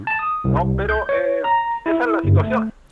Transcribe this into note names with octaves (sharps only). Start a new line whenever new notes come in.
A5
D#6
C2
G6
C#5
A#5
E4
G1
A3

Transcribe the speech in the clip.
Uh -huh ¿no? Pero eh, esa es la situación.